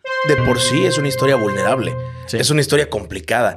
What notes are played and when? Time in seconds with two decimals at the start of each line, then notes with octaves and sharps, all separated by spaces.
0.04 C5 C6
0.38 B2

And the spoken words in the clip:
de por sí es una historia vulnerable. Sí. Es una historia complicada.